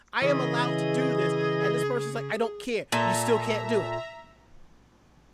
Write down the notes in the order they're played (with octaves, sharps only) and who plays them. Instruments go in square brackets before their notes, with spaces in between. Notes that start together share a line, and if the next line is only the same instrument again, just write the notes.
[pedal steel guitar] C#3 [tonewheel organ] E3 D#5 [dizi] G#4
[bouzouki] A#2 A4 [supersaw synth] E5 A#5